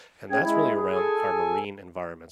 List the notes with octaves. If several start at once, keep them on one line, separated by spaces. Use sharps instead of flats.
C#4 G#4 G5 G#6
G#3 E4 G#4
A4 G#5